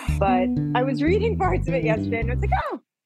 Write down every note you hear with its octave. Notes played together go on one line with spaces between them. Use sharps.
D2
B3
D3
E2
G1
E3
D#3
G2
C2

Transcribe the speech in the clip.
But I was reading parts of it yesterday, and I was like, oh,